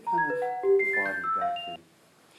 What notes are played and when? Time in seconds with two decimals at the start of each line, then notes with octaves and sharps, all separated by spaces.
0.07 A#5
0.18 G#6
0.30 B4
0.42 F#5
0.63 G4
0.79 C7
0.93 A6
1.06 G6
1.24 E6
1.41 F5
1.56 F7